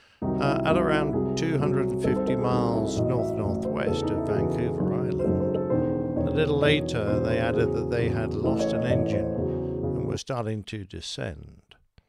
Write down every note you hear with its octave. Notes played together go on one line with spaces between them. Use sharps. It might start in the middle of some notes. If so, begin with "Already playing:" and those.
C2 C3 D#3 F#3 D#4
E4
C2 C3 D#3 F#3 E4
E4
F#4
C2 C3 F#3 G#4
C2 C3 F#3
C2 C3 D#3 A4
C5
A4
G#4
C2 C3 D#3 F#4
E4
E5
A1 A2 F#3 D#5
E5
A1 A2 F#3
C5
E2 C#3 E3 A4
D#4
E4
G#4
E2 C#3 E3 F#4
G#1 F#2 C#3 F#3
C5
G#1 F#2 C#3 F#3 A4
C5
A4
E1 E2 D#3 C5
E1 E2 D#3 C#5
E1 E2 D#3 F#3 C#5
E1 E2 D#3 F#3 C5
C5
E2 C#3 F#3 G#4
E2 C#3 F#3
A1 A2 E3 A4
C#5
D#5
A1 A2 E3 C#5
C5
E2 C#3 F#3
E2 C#3 F#3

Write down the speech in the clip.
Uh, at around 250 miles north northwest of Vancouver Island. A little later, they added that they had lost an engine and were starting to descend.